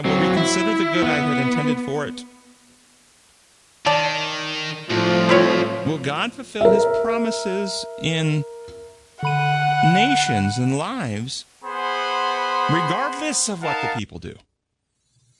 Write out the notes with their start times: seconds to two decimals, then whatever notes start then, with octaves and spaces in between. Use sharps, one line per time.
0.05 F#3 C4
0.36 E4
1.02 B3
3.86 D#3 D5 A5
4.90 C2 A2 F3
5.29 C4 B4 C#5
6.61 A#4 E5
9.23 D3 F#5 B5 D#7
11.64 B3 G#4 C5 F#5 B5 C6
13.62 D#4 A#4 F5 F#5 A5